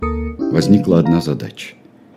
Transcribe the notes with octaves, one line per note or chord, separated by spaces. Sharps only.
D2 A#3 A4 A#4 D#6 C#7
C#4 D#4 E4 G4
C#3 F3 B4 F5
E3 F3 A3
F5 A#5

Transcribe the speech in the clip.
возникла одна задача,